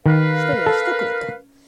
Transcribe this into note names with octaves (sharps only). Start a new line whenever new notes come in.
D#3 A#4 B4 F5
A4